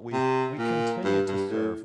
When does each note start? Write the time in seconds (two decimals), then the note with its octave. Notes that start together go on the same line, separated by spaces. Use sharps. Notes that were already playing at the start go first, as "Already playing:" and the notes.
0.13 C3
0.59 A#2
1.04 G2
1.28 G2
1.50 A2